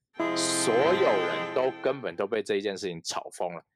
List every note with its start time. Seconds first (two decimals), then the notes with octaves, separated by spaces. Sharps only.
0.20 C3 F3 G#3 E4 A4 G5